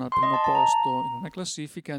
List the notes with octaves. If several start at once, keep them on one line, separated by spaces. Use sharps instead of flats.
C6
D#5
A5
A5
A#5